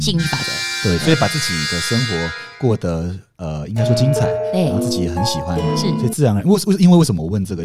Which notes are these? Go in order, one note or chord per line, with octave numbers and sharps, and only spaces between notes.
B3 F4 A#4 G5
E4 G#4 A#4 B4 F5
A#2 G#3 A3
A4 F5
B3 F4
C#5 G#5 A5
D#3 A3 B3 F4 B4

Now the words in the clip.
吸引力法则。对，所以把自己的生活过得呃，应该说精彩，对。然后自己也很喜欢，是。所以自然而然，为为因为为什么我问这个？